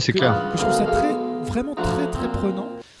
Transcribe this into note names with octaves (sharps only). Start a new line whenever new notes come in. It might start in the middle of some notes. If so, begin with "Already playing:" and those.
C#2 G2 G3 F4 F#5 D#6
D2 B2 D#3 F5
B1 G#3 F5
D2 D3 F3 F#4 A#5
A#2 C4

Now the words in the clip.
c'est clair. que je trouve ça très, vraiment très très prenant.